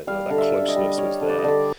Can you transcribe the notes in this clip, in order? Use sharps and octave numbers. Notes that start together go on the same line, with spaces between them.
G3 F5
D3 D#5
E5
D3
D#5
G3
G3 C#5
D3
D5
D#5
D3 D5